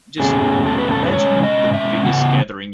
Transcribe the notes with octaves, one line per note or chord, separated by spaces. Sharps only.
E2 B2 A3 C#4 G#4
A4
B4
A4
B4
B2 G#3 C#4 C#5
D#5
E5
C#3 E3 B3 F#5